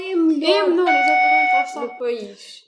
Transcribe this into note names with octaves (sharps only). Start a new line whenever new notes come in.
F#5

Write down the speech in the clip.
é a melhor, É menor, exatamente, lá está. do país.